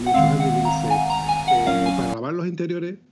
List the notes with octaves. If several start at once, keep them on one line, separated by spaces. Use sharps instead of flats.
F#5
D#3 G#3 C4 F5
F#5
A#5
G#5
A#5
G#5
F#5
F#3 C#4 F5
G#5